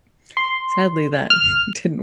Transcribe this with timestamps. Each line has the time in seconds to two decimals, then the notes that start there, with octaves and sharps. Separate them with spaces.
0.37 C6
1.30 F6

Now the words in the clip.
sadly, that didn't